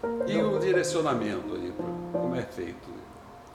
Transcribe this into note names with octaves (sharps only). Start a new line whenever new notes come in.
A#3 A#4
C5
D#3 C5
A#4
D#3 C5
G3
D#4
F3
F3 D5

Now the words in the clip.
E o direcionamento aí, como é feito?